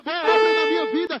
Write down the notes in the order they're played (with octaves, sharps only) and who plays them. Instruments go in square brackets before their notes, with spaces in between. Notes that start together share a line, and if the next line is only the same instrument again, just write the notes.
[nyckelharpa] A4